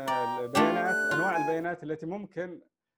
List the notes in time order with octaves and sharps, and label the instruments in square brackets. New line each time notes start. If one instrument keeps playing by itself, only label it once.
[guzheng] D5 [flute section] G5 A#5
[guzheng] A3 D4 G4 [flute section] F4
[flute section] F#6
[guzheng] F4
[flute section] G#5